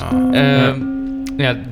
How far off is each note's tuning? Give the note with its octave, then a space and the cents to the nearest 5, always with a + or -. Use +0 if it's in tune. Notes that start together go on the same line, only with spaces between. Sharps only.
C4 -35
C4 +45